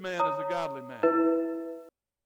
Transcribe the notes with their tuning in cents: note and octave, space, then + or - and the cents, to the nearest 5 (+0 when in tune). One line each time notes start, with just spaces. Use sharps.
C#5 +0 A#5 -25 D#6 +0
E4 +0 B4 +0 E5 +0